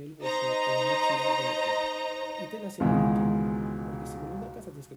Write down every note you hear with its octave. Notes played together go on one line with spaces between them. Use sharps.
D#4 C5 A#5
C#2 G#2 B2 D#3 E3 G#3